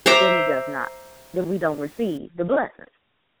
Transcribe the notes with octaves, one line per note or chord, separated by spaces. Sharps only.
C5 E5 A#5 D6